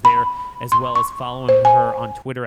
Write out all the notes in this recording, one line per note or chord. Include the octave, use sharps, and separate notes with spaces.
B5
C6
C#6
C5
G#5